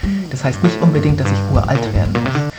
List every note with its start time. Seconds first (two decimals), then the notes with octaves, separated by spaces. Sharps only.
0.03 G3
0.34 A#2
0.44 A2
0.53 G2
0.64 A2
0.94 G2
1.09 F#2
1.25 G2
1.55 G2
1.64 A2
1.75 A#2
1.85 A2
1.95 G2
2.05 G2
2.15 A#2
2.26 C3
2.35 D3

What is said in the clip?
Das heißt nicht unbedingt, dass ich uralt werden muss.